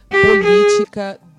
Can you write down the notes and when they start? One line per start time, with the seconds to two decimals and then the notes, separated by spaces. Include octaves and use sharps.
0.12 G4
0.44 G#4